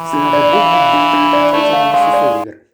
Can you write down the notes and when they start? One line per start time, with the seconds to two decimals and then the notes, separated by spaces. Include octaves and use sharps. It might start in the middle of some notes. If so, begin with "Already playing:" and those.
Already playing: E3
0.13 D4
0.33 D5
0.53 F5
0.73 F5
0.93 D4
1.13 D4
1.33 D5
1.53 A3 D5
1.73 F5
1.93 G#3 F5
2.13 D5